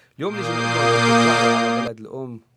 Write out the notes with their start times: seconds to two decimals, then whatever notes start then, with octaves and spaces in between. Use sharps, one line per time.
0.23 A#2 A#3 D6 D#6 G6 C7